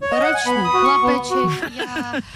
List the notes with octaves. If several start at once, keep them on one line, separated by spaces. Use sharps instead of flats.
C#5
D#5
F#5
G#5
B3 B5
D#6
F#4
C#6
B3
F#4